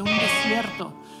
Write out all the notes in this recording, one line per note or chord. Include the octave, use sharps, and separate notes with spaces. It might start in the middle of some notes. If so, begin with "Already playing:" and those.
D#4
G4
F#3
C#4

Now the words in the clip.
un desierto